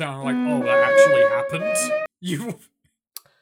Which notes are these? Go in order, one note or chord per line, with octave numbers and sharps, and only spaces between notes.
B3
C#5
D#5